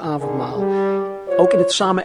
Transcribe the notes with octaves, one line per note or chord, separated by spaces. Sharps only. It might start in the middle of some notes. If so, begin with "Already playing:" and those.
D3 D#3 G#4
G3
F4 C5 C#5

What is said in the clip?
avondmaal. Ook in het samen